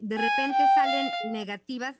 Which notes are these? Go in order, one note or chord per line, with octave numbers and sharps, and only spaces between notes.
G#5
G5
F5